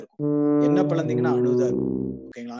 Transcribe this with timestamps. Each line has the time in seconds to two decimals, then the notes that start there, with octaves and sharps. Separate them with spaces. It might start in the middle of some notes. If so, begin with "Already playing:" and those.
0.20 D3
1.03 B2
1.67 C2